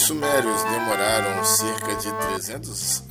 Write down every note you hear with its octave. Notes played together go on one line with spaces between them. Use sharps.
A3 G5
A3
E4 A5
G5
G4 F5
G4
A3
A3
A3
A3
D5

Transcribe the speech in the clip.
sumérios demoraram cerca de 300